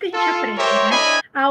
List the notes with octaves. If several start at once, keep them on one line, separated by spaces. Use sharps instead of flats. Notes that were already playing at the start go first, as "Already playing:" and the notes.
F4 A4
G4 A#4 C5 C#5 E5
D4 E4 D#5 G#5 B5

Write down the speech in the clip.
que a gente aprende, né? A